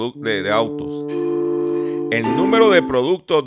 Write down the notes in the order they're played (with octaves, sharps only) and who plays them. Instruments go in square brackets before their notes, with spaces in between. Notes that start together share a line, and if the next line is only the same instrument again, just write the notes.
[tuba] D3
[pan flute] F4
[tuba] D2 [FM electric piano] C4 E4 A5 [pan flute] G4